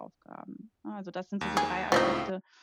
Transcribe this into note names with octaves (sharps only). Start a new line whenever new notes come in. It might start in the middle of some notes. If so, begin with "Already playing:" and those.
D#2
G#4
C#2 A2 F3 C4 D#4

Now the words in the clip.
Aufgaben. Also das sind so die drei Aspekte,